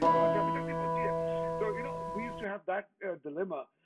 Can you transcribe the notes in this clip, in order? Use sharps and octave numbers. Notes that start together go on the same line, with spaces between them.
E3 E4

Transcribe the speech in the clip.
You know, अच्छा अभी तक नहीं पहुंची है. So you know, we used to have that uh, dilemma